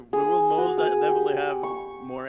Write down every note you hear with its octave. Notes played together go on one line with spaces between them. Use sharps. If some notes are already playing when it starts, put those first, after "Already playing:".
G#4
F#4
G#4
G4
C#6